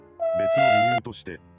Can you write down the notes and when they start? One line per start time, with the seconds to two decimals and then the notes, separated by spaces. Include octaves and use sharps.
0.22 E5
0.57 F5